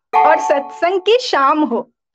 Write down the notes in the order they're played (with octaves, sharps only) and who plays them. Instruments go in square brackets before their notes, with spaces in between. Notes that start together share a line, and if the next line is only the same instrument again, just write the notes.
[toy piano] A4 F#5 G#5 A5 C#6